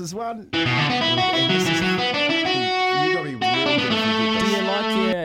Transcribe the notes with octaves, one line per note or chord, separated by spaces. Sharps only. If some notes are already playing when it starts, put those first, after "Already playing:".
E3
B2
D3
B3
E4
F#4
E4
F#3
E3
F#3
B3
D4
E4
F#4
F#4
E4
D4
B3
A3